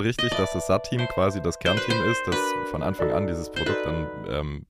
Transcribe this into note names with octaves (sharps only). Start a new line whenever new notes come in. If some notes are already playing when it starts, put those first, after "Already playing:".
D#5
B4 D5 E5 A5
B4 C5 E5 A5
D4 F#4 A#4 C5
B4
C5
D4 F#4 A#4 B4
D#4 F#4 A4 D5
C5
D#4 F#4 A4 B4 D5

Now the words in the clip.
richtig, dass das SAT-Team quasi das Kernteam ist, das von Anfang an dieses Produkt dann ähm,